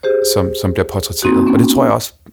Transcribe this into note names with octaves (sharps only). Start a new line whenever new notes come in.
G4 G#4 C5
A#3 C4 D#4 F#4
A#3 B3 C#4